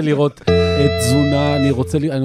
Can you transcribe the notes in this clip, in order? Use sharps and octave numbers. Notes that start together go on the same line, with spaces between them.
F2 A4 E5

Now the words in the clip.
לראות אה, תזונה, אני רוצה, אני